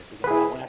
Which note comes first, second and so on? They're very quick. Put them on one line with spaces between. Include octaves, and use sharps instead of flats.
B4 G#4 E4